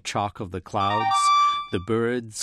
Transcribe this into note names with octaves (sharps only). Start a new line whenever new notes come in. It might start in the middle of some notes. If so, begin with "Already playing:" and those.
D6
A#5
G5
D6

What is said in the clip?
chalk of the clouds, the birds